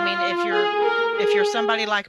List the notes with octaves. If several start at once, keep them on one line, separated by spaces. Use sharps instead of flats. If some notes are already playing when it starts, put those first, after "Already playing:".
Already playing: F4
G#4
A#4
G#4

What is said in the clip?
mean, if you're if you're somebody like